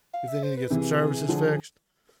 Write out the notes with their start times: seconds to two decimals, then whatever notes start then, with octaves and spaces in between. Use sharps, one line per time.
0.14 F5
0.28 E5
0.43 C5
0.57 B4
0.70 C3 E3 G#4
1.28 D3 F3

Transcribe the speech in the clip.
if they need to get some services fixed.